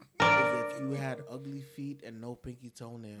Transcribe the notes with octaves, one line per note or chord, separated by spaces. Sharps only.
A#4 D5